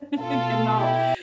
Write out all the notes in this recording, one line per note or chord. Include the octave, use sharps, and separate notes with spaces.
B2 F4 A4
E4 G4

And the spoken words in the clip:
genau.